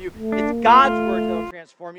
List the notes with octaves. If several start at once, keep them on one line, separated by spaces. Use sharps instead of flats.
A3
D4
A#3
F4
A3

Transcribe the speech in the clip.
you, it's God's words that'll transform